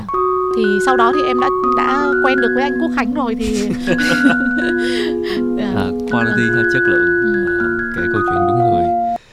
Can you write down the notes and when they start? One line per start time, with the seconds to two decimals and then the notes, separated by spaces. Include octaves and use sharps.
0.09 C#6
0.14 F#4 D#6
0.51 F#4
0.64 F#6
0.88 F#4 G#6
1.13 D#6
1.25 F#4
1.39 C#6
1.63 B3 D#6
1.88 F6
2.01 F#4 F6
2.13 F#6
2.38 B3 G#6
2.76 B3
3.13 B3
3.50 B3
3.87 B3 G#6
3.98 F#6
4.09 F6
4.21 B3 F#6
4.51 F#6
4.62 F4 G#6
4.99 G#4
5.37 B3
5.74 G#4
6.11 A#3 F#6
6.21 G#6
6.32 F#6
6.43 G#6
6.49 F4
6.54 F#6
6.64 G#6
6.75 F#6
6.85 F4 G#6
6.96 F#6
7.24 F4
7.34 G#6
7.47 F#6
7.60 A#3 F6
7.79 G#6
7.98 F4 F#6
8.16 D#6
8.28 F#5
8.35 F4 F5
8.60 F5
8.73 A#3
8.85 F5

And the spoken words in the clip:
không? Thì sau đó thì em đã đã quen được với anh Quốc Khánh rồi thì Dạ. à, quality ha chất lượng Ừ. à, kể câu chuyện đúng người